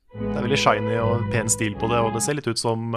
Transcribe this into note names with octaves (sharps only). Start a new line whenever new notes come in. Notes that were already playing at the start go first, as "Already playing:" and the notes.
A1 A2 G#3 B3 B4
G#1 G#2 F#3
C#2 C#3 F#3 G#4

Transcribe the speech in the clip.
Det er veldig shiny og pen stil på det, og det ser litt ut som